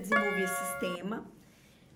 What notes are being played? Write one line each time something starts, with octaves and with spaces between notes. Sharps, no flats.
C#5 F5